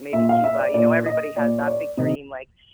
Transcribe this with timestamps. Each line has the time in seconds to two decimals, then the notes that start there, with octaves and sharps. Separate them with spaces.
0.13 A#2 E5
0.29 F5
0.44 E5
0.59 D5
0.74 A#2 D5
1.06 D#5
1.37 A#2 D5
1.58 C#5
1.67 D5
1.97 C3 D#3 D#5